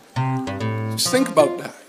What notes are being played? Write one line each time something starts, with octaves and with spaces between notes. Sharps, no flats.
C3
G2
A2
F3
F4